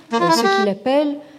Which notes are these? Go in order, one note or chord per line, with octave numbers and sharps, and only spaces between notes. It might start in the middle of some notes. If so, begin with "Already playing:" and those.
A#3
F4
E4
A#3
G4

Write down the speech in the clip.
euh, ce qu'il appelle